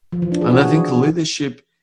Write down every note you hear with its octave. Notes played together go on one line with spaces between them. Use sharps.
F3
E3
D4
G#4
F#4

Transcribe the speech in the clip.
and I think leadership